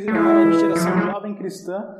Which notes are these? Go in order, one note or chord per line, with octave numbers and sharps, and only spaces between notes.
A3
G#3 E4
E3
F3
F#3
G#3